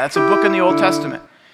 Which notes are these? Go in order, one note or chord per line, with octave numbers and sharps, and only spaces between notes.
E4 G4
D3